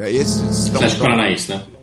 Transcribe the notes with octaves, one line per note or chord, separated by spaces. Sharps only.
D2 A2 F3 F#3 G#3 A3